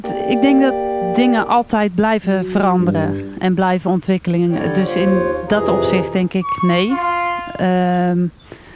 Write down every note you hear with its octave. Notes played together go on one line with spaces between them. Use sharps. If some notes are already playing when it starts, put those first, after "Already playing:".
A#3 G4 D5
F#3
G2
D3 G3 C#5 D5 G5
D#2 F4 C5 C#5
F2 C3 E3 G#4 A#5
C#6
F4